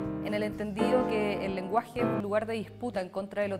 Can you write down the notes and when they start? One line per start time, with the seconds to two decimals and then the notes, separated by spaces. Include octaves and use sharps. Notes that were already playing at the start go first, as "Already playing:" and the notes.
Already playing: C3 D#3 G3
0.79 G#3 B3 D4 F4 A4
1.99 C3 E3 A3